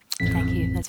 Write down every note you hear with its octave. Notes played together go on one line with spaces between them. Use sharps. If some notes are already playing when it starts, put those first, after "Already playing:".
A1 F2 B6